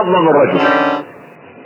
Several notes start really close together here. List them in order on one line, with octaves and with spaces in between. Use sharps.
D#3 C#4 D3 G4 G3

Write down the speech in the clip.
اضمن الرجل.